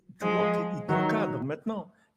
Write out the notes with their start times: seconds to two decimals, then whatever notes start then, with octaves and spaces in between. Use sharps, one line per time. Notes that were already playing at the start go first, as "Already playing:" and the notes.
0.21 F3 G#3
0.88 D#3 F#3